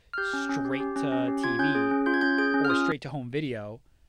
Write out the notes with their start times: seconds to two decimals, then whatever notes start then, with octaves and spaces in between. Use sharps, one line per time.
0.13 F6
0.18 G4 G6
0.33 C#4
0.49 C#4
0.65 G4
0.80 G4
0.96 C#4
1.12 C#4
1.28 G4
1.44 F4 G#6
1.59 C#4 G6
1.75 G#4
1.91 C#4
2.06 F4 G6
2.14 G#6
2.21 C#4 G6
2.38 G#4 G6
2.54 C#4
2.65 F6
2.69 F4 D#6